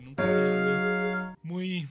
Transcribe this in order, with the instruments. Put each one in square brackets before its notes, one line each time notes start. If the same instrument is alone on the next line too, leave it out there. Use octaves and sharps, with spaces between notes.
[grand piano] F#3 D#4 C#5 [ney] G#4 [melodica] F5